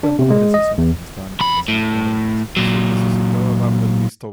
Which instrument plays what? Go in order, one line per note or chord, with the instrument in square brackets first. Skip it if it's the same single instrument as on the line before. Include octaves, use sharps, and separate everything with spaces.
[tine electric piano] D4
C3
G#3
D#5
E2
[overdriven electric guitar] F2 B5
A2
A#2 F#3